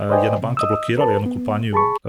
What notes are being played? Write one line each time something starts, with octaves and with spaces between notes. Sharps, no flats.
B4 C5 D5 D#5 G5 G#5
C3
D#5 D#6 E6
A#4 B4 A5
B3
G#4 A5 B5 C#6